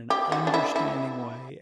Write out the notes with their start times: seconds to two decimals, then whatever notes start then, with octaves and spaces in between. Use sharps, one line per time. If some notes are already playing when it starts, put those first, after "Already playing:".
0.10 G4
0.32 F#4
0.47 D4
0.54 E4
0.76 E4